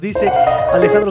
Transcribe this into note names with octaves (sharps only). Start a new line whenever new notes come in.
C5
F#5
F5
D#5
D#5
C#5
G#4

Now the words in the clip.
dice Alejandro